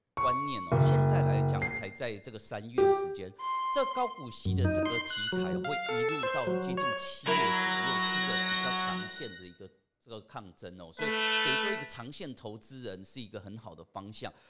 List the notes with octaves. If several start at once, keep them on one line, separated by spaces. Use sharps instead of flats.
C#6
F#1
C7
G4
C6
F#2
D#4
C6
F#6
F#3
F5
A4
E6
C5
F#3
C#5
F#3 E4 A#4 F#6 A#6
A3 B4